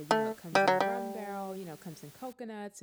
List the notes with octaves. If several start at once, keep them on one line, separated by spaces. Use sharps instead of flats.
A3
G3
F#3
G3